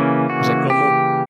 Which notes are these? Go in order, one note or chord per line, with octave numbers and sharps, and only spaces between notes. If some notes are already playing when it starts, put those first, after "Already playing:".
Already playing: C#3 E3 A#3 C#4
F#4
G4